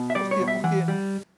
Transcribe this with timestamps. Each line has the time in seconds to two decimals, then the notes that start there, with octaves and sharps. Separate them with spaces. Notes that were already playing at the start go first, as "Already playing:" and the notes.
Already playing: B2
0.10 E5
0.15 G3 D5
0.31 C#5
0.40 B2
0.48 E5
0.64 E3 F#5
0.88 G3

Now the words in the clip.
Por quê? Porque